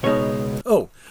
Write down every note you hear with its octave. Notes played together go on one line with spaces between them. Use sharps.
C#2 B2 G#3 D#4 C#5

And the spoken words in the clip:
Oh,